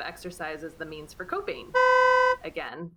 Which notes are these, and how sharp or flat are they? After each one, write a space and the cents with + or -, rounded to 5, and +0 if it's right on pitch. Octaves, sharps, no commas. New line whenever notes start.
C5 -45 B5 +0